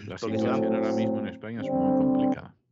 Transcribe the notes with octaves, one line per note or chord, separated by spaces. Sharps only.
A2 F#3 A3 C4
D3 G3 C4